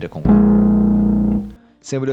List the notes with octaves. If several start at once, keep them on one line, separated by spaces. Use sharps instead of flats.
A#1 G#3